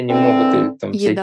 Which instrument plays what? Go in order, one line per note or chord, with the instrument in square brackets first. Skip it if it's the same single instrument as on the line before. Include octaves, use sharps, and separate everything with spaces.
[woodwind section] G#2 D3 E3 C4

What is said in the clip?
они могут и, там Еда.